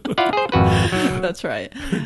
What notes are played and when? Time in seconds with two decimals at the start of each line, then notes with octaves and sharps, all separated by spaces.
0.18 E4 F4 D5 F5 F#5
0.33 G#4 C5
0.52 G#1 F2 F#4 B4
0.92 F#3